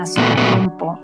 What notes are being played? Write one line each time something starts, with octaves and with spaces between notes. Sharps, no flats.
A#2 A3 B3
A#2 A3 B3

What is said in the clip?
a su tiempo,